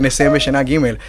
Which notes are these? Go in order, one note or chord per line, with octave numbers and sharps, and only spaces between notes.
F5
D#5